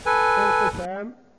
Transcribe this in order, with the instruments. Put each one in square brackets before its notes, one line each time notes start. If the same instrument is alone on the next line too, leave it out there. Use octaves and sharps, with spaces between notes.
[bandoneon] A4 B4 G#5